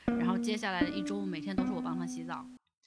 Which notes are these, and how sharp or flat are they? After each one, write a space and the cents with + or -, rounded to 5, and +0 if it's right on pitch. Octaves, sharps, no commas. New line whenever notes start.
A#3 +20
D4 +0
B3 +40